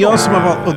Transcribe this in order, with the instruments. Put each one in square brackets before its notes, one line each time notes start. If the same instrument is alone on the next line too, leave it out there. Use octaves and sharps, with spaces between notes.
[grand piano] A#2 F3 A3 [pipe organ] D3